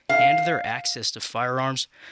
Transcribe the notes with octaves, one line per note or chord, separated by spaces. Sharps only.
F5